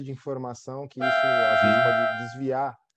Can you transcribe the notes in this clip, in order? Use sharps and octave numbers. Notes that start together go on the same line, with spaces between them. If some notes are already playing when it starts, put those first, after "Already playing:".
E5 F5 G5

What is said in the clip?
de informação que isso às vezes pode desviar